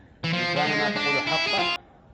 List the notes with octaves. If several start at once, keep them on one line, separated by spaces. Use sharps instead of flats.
E3
F3
F3
G#3
D4
E4
G#4
F4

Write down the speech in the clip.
إن كان ما تقول حقا